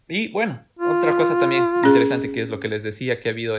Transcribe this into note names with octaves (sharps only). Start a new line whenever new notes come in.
F4
C#4 G#4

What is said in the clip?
Y bueno, otra cosa también interesante que es lo que les decía, que ha habido